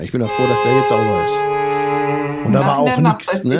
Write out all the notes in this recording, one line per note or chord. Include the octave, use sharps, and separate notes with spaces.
G#4 C5
D3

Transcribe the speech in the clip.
Ich bin ja froh, dass der jetzt sauber ist. Und da Na, war auch nichts, ne?